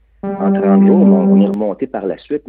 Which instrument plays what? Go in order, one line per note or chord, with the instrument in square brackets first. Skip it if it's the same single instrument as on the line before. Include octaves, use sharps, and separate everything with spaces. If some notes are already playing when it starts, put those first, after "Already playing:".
[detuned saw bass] G3